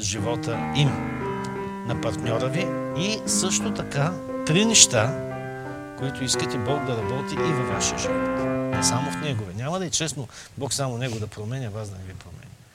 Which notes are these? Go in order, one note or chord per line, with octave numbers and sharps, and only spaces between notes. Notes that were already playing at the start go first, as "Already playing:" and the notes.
D#3
D#2
F1
G3
G3
D#3
C3
C4
G3
G#2
G#1
C4
C4
G3
C3
G4
D4
B3
B2
F4
G3
B2
B1
C4
C3
F2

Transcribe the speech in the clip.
живота им, на партньора ви и също така три неща, които искате Бог да работи и във вашия живот. Не само в Негове. Няма да е честно Бог само Него да променя, вас да не ви променя.